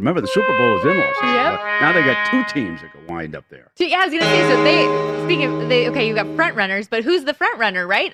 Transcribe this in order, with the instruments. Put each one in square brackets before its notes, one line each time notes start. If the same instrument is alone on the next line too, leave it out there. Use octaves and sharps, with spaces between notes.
[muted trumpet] C5
C#5
G#4
G#3
[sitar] D#2 G#3